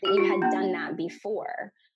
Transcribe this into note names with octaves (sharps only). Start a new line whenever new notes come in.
G4
F4
D#4
A#3 D4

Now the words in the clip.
that you had done that before.